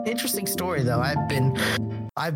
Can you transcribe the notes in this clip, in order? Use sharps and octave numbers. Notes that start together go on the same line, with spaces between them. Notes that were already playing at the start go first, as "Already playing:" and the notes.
Already playing: A#3 D5 F5
A#3
G3
F2
D#3
F2
A2 F5 A5
G3
A2
A2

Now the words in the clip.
interesting story though i've been i've